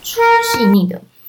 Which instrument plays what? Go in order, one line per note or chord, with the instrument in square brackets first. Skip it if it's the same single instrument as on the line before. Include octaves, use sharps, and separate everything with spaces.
[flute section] A#4